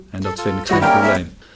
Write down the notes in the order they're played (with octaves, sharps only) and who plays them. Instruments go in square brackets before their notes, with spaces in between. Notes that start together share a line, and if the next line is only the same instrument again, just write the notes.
[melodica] A4
F4 A4
[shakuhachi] F#4 [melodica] C#5 D#5 [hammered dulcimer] E5 B5
[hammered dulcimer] G3 A#3 B5 [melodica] C#4 A#4 [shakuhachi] G5
[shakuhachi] E5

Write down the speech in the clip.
En dat vind ik Tuurlijk. geen probleem.